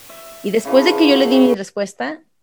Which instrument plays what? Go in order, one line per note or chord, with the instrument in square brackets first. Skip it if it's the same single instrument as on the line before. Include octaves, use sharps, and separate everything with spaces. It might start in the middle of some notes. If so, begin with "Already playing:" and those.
[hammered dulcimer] E5
C#3 E3 F3
F#3
C#3